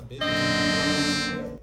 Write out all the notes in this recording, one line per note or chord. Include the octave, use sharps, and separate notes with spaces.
F#2 D3 A#3 C4 D#5